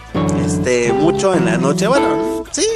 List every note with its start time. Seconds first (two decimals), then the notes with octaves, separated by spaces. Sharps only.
0.14 F#2 D3 E3 C#5
0.85 C#2 G4
1.33 E3 F#3
1.95 E4 A4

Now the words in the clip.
este mucho en la noche. Bueno, sí,